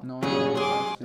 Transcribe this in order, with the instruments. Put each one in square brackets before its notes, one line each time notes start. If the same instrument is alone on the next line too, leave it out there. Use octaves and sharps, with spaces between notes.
[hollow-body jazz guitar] G2 C#3 F#3 [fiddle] C#4 G#4
[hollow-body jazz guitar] F#3 G#4 [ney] G#5 [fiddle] C6 D6